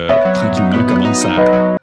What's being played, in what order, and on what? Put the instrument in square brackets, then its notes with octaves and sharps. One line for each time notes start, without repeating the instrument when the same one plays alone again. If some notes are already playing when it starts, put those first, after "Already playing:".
[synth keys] B3 [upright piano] C#5 E5
[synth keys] F#3
F#3
D#4
B3
B3
D#4
D#4
[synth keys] F#3 [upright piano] B4 D#5
[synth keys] F#3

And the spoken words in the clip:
tranquillement commence à,